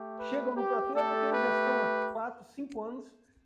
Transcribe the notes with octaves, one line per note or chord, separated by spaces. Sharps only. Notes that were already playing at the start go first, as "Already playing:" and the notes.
Already playing: A3 G4
B4
G4
A3 G4 A4
B4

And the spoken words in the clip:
chegam no Pro Tour, é porque eles já estão há 4, 5 anos